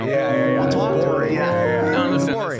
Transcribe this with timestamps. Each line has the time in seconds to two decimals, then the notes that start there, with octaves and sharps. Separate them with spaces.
0.05 D#5
0.13 D#3 C#5
0.29 C3
0.44 D#3
0.59 C#2
0.73 A#3
0.89 G4
1.05 D#3
1.20 A#3
1.35 F3 C5
1.50 G#2
1.65 F3 A#4
1.81 D#4
1.96 C#4 C5
2.10 C#3 C#5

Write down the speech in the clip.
now. Yeah, yeah, yeah. Well, It's talk to- boring. yeah. yeah, yeah. No, It's listen, boring.